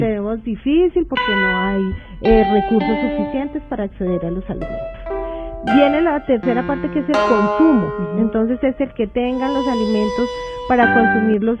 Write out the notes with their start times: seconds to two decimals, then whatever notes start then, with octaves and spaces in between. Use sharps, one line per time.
1.17 B4
2.25 G4
2.81 D4
4.07 C#5
4.61 E5
5.06 E4 G4
5.67 E5 F5 G5
6.43 F3
7.14 G#3 D#5 F6
9.31 B4 B5
10.83 G2 G4 G5